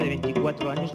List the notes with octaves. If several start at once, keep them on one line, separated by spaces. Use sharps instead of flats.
E2
C3
D2
D#4
D3